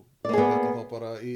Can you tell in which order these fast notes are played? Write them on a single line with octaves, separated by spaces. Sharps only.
D5 A#3 G#4 B3